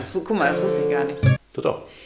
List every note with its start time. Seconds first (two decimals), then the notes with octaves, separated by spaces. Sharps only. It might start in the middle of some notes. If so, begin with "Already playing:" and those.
0.40 D3 F3 C#5
1.23 G#2 C3 C#5 D5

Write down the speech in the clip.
Das, guck mal, das wusste ich gar nicht. Das auch.